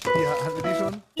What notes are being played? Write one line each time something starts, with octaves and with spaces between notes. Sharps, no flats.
B4
E4